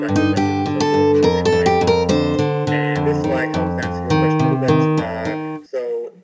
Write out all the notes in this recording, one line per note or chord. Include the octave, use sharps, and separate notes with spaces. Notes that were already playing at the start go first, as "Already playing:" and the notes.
Already playing: D3
G2
D#4
D3 G4
D3
A4
G2
F2 A#4
A4
F2
G4
F2
A#4
D3 C5
D3
D3
F2
D#3
F2
F2
D#3
C3
D#3
F2
D#3